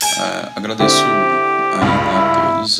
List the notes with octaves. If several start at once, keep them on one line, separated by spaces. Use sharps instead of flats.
G#5
D3 C4 E4 G4
C#2 G2
E4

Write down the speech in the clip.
É, agradeço aí né, a todos.